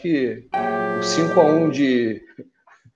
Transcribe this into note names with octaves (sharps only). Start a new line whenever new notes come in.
A#2 F3 F#3 G4 G#4 C#5 E5 G5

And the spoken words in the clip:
que o 5 a 1 de